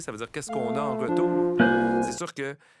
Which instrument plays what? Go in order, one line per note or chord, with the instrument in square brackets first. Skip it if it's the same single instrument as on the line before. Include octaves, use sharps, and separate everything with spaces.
[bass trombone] A3 [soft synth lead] F5
[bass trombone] F3 [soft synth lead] D4 [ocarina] F4
[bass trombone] C2 [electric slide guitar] A#3 B4 C5 [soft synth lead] G#5